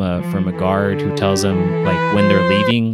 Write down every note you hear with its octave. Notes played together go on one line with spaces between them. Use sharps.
F3
E3 A4
D3
G4
E3 A4
B4
F3 C5